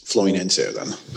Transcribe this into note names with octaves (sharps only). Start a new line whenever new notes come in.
G2